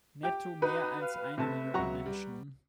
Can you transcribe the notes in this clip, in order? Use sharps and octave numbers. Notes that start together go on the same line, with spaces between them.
G4 G5
D#4 F#4 B4
F5
C3 A3 E5 A5
C#2 F#3 F#5 A#5 C#6
G3